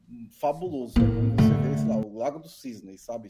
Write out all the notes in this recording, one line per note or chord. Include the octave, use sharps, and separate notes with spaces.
A2 A#3
D3 A3